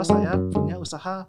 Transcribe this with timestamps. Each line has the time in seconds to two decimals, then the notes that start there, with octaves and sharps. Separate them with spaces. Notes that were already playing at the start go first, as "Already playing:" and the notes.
Already playing: E3
0.09 F#2 G#3
0.33 F#2
0.55 F#2 G#3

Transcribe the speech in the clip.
saya punya usaha